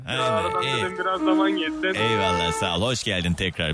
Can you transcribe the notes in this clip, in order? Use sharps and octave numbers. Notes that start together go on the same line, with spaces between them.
A4
D#4
A4